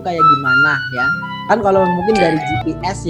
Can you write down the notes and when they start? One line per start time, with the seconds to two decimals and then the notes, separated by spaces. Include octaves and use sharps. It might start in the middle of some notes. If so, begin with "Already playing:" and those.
0.19 E6
0.45 F6
0.65 G6
0.70 F#6
0.97 F6
1.22 B5
1.73 A5
2.00 G#5
2.11 G5
2.23 G#5
2.38 F#5